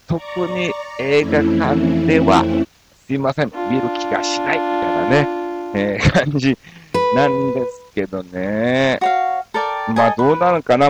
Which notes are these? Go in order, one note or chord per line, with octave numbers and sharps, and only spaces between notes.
D5 A#5 C#6 D6
F2 E3 A3 C4 C#4 E4
D4 F4
B4
F#4 C#5 F5
A4 A#4 D5 G5
A4 D#5 G#5
B4